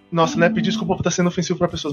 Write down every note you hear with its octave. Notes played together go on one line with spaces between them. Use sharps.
B3
D4
A3